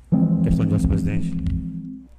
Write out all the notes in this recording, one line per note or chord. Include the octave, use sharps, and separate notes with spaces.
E3 F3 G#3 C4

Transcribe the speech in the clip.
Questão de ordem, presidente.